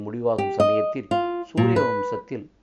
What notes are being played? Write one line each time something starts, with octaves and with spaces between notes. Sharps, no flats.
G4
D#5
F4
A#2
B4